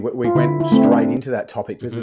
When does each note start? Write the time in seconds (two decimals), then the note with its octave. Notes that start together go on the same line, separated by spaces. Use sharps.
0.24 F4
0.35 D3 E4
0.60 E4
0.72 A3 C4
0.84 D4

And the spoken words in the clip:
we went straight into that topic because mm-hmm.